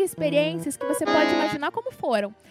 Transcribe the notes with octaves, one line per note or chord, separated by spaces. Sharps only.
E3
B4 C#5
G#3 C4 D4 E4 G#4